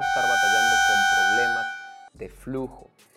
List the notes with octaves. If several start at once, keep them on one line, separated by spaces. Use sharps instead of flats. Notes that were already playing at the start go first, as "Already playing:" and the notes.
F#5 G5